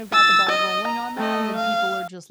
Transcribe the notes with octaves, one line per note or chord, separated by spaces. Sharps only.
E6 A6
D#5
A#5
A3 D#5
F5